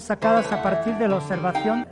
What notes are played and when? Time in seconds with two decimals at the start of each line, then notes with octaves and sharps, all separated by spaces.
0.22 E3 A#4 C5
0.37 B4 C#5
0.44 A3
0.51 E5 F#5
0.66 E3
0.88 D4
1.10 D3
1.32 G3
1.55 D#4 F5 G5